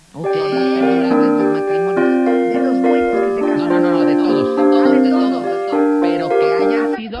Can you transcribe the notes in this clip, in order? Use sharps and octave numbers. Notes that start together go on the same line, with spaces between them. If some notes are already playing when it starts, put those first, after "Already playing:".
G4 D5 G5
C4 G4 D5 G5
C4 A#4 D5 G5
A#3 D4 A#4 D5 G5
G4 D5 G5
G4 D5 G5
C4 F4 D5 G5
F4 A#4 F5
C4 F4 D5 F5
F4 A#4 D5 F5
A#3 G4 D5
D4 F4 D5 G5
D4 F4 C5 G5
D4 F4 D5 G5
A#3 G4 C5
D4 G4 C5 F5
C4 A#4 F5
F4 D5 F5
G4 D5 F5
D4 A#4 G5
F4 C5 F5
G4 A#4 F5
D4 A#4 D5 G5